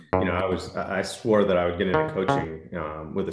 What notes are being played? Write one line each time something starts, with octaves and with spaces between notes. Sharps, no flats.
F#2
D#3
C#3